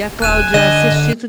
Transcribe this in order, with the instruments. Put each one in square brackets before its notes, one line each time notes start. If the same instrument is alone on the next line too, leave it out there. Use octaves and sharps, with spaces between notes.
[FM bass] D#1 [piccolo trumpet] G#5 [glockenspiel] F#6 D#7 E7
[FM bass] D3 [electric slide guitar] D#5 [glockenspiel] E7